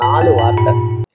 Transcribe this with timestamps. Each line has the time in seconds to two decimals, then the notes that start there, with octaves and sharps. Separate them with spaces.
0.02 G#2
0.21 F#2
0.39 G#2
0.57 A#2